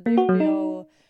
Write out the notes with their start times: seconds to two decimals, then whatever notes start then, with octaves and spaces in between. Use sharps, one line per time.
0.06 A#3
0.17 F#4
0.29 F#3
0.40 D#4